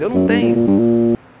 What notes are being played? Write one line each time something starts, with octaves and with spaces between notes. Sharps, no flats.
F#2
G2
A#2
A#2
G2
A#2